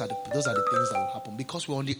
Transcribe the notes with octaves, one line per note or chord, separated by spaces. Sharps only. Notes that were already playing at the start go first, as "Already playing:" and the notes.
Already playing: B4
G5
D5
F6
B4 E6
D#6
C5 E6
G5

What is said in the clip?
are the, those are the things that will happen because we're on the